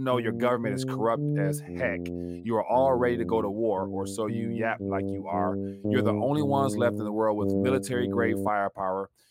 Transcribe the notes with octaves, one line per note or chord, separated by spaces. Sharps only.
A#2
C3
D3
F2
F2
G2
A#2
G2
G2
G#2
G#2
G2
G2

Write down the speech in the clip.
know your government is corrupt as heck. You are all ready to go to war, or so you yap like you are. You're the only ones left in the world with military grade firepower.